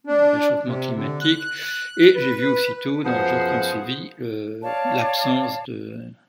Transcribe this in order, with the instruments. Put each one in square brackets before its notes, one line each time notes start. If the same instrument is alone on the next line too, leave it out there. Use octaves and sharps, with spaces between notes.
[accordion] D4
C3
D3
F#6
B4
[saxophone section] F#2 F3 B3 G#4 C5 F#5
[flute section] C#5 D5 F5 A5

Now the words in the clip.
réchauffement climatique et j'ai vu aussitôt, dans les jours qui ont suivi, l'absence de